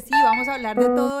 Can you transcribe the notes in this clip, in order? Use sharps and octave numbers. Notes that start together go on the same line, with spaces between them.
A5
C#7
B3